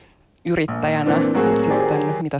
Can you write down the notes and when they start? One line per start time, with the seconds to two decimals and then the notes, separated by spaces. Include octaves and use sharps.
0.68 A#1
1.06 A#2 E3 C4 D4
1.34 A2 F#3 A#3 C4 F#4 G#4
1.70 D#3 F#3 G4 G#4 C5 D5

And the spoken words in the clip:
yrittäjänä, mutta sitten mitä